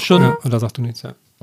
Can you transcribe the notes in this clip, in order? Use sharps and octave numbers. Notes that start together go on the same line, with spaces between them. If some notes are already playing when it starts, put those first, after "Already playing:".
A#4